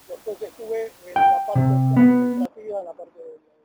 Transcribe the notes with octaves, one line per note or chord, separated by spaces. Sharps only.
G5
C3
B3